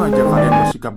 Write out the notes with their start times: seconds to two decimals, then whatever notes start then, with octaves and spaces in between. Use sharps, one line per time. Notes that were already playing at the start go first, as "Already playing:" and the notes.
Already playing: G#3
0.13 C5
0.25 D#3
0.37 D5
0.52 G#5